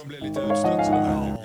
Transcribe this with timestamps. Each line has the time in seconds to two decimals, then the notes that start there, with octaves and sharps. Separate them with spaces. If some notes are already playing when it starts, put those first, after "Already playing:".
0.21 G#1
0.36 C#5
0.43 G#2
0.50 C#5 F5
0.64 F3 D#5 F#5
0.79 F5 G#5
0.86 G#1
0.93 D#5 F#5
1.07 C#2